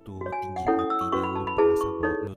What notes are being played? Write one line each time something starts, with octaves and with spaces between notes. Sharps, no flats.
F#4 C#5
G#5
F#5
C#4 E4 A4 C#5 F#5
D#6
E6
C#6
C#4 F#4 B4 C#6
B5
A5
B5
E4 G#4 B4 A5
C#6
D#4 A4 C#5